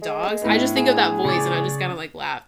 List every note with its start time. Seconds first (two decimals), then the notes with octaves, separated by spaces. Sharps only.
0.02 G#3
0.43 A2 B3
0.77 G#4
1.25 C#3 D5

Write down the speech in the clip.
dogs, I just think of that voice and I just kind of like laugh.